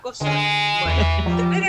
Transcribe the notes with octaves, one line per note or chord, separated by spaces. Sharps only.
D3 G#3
E2 E3
F3 G3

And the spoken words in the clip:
cosa, bueno, tener